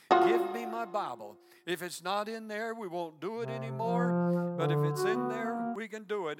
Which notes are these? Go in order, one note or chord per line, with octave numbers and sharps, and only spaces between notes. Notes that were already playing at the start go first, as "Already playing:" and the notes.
F4 F#4
C3
F3
D3
F#4
B3
A#3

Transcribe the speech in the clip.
Give me my Bible. If it's not in there, we won't do it anymore. but if it's in there, we can do it.